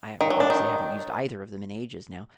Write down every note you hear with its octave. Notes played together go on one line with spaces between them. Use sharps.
D#3
F#3
D4
D#3